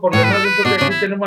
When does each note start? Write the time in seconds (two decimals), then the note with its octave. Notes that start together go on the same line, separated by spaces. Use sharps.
0.13 A2 C#5
0.24 B4
0.34 A4
0.45 B4
0.64 B2 D4
0.77 C#3 D4
0.90 E4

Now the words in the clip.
por demás, entonces aquí tenemos